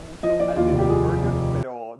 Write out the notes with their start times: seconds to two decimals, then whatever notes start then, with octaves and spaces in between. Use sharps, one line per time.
0.23 F3 D#5
0.40 F3 D5
0.56 D#2 F4
0.67 F4
0.72 F1
0.79 G4
0.89 F3 G#4
1.05 F3
1.23 F1